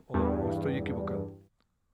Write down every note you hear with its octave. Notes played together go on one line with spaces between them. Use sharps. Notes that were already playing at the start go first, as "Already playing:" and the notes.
E2 G2